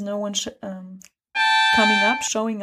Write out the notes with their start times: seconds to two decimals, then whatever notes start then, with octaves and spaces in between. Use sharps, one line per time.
1.36 G5 A5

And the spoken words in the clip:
no one um, coming up showing